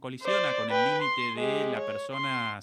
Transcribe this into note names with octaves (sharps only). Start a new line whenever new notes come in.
C5 D5
B4 G5
C6
G#3 G4
C#5
C6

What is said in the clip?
colisiona con el límite de la persona